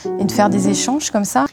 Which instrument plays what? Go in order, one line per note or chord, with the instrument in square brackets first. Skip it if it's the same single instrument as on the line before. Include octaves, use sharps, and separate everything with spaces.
[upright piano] F#3 [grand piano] F#4
[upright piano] A2
B3
[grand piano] E4
[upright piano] B1
[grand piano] C#4
[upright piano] F#3 [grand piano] D4